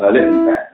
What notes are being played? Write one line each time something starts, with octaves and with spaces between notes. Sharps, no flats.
E4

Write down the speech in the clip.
balik entah.